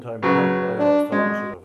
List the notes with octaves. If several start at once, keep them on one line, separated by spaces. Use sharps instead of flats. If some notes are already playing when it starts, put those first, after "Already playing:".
C#3 F#3 B4
D4
G#3 F#4